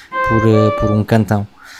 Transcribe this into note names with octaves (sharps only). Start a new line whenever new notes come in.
C5
D5